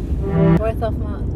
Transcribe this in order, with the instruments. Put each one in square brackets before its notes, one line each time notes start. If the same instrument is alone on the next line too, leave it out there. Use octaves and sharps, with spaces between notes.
[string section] E3 G3